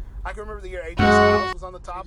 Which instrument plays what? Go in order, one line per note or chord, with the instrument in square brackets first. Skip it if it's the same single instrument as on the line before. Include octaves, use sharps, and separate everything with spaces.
[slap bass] F#2 [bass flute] G#3 [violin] F#4 [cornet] F#5